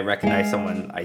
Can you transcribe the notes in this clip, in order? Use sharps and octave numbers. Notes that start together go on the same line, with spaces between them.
G#3 F5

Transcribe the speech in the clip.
recognize someone I